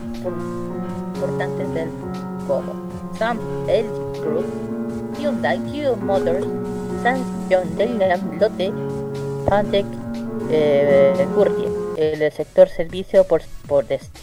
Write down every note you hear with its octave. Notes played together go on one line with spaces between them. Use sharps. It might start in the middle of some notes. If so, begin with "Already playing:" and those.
Already playing: A#2
F3
F#3
C#3
C3
F#3
F3
F3
C#3
C#3
G#3
A#2 A3
A#2
A#2
A#2
B2 G#3
F#3
F#3
A2
F#3 G3
A2
C#3
C#3
A#2
A#2
A3
G#3
C3 G3
A3
G#3
G3
F3 F#3
G3
F3 G#3
F3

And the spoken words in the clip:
por- importantes del como Samsung, Group, Hyundai, Kia Motors, Samsung, Dalian, Lotte, Pantec, eh. El sector servicio por, por de